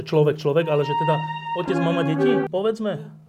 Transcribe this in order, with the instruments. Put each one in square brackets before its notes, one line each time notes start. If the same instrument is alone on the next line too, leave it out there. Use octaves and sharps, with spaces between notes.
[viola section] A#5
[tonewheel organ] C#4 [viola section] F4 G#5
[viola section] B3 G4